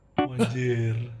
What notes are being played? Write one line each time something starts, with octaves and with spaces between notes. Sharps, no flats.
D4 F#4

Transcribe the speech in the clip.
Wajir.